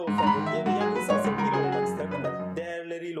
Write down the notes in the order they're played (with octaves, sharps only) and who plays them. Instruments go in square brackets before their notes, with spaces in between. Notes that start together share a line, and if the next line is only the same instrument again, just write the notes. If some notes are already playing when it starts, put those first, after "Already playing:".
[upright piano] G#2
A#5
G#2 B5
D#3
E5
F#3
G#2 F#4
F#3 G#4
F#3 B4
G#2 C#5
C#2
C#2 A#4
C#3 G#4
F#4
F#3
G#4
F#2
F#2
C#3 B4
F#3 D#5
F#2